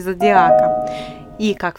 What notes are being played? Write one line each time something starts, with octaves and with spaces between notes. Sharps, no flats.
F5
F#5
D#5